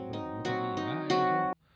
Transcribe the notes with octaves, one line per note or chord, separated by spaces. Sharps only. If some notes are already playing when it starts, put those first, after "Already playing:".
Already playing: F#3 C4
D#4
F#3 C4 F#4
D#4
F#3 C4 F#4